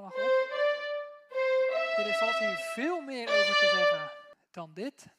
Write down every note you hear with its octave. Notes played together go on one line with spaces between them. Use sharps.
C5
D5
C5
E5
D5